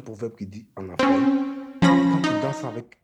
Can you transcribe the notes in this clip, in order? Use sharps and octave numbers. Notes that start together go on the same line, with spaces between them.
C4 C#4
F3 C#4 B5 A#6
D#4